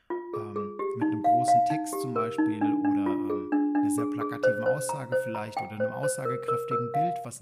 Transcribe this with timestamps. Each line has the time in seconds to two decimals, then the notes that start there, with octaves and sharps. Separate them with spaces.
0.10 F4
0.34 G#4
0.56 G#4
0.79 G4
1.02 D#4
1.24 F5
1.48 F5
1.70 D#4
1.93 G4
2.16 A#4
2.38 D#4
2.61 D4
2.84 D4
3.06 F4
3.30 G#4
3.52 D4
3.75 D4
3.98 G#4
4.21 G#4
4.43 C5
4.66 C5
4.89 A#5
5.12 C5
5.35 A#5
5.57 G5
5.80 C5
6.03 C5
6.25 A#4
6.48 A#4
6.71 A#4
6.94 F5